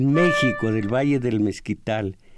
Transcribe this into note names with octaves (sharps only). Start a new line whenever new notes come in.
D5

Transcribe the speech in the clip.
México del Valle del Mezquital,